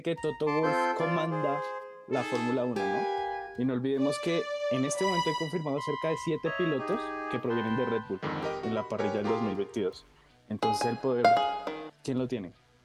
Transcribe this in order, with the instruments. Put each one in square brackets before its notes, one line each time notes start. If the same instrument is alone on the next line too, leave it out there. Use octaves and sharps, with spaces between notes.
[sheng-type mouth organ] A#5
A5 C6 D6
C4 F4 A4 C6 G6
F4 D5
G#4 C5
[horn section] D#4 G#4 A4
[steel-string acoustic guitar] G4 F5 [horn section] A#4 B4 G#5
[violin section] D5
B5
[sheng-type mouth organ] B5 C6
C#5 D#5 E5 A#5
D#4 G4 G#4 G#5
B4 G5 A5 C6
[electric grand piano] F2 G#2 D3 D#3
G4 A#4 D#5 D6
F#4
B5
G4 A#4 B4 C#5 G#5
F4 G4 G#4 A#4 A#5 C6
[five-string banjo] G#4
G#5
F5
G#4
D#3